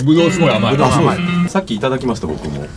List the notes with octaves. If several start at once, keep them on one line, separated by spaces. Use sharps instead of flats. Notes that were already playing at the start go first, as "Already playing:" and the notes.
G3
F#3
G3
G#3
G3
G#3
G3
F#3
F3
F3